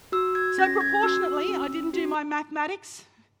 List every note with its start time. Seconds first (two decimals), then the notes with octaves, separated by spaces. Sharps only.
0.12 F#4 E6
0.35 G#6
0.58 C#4 A#6
0.81 G#6
1.03 F#4 E6
1.48 C#4
1.93 F#4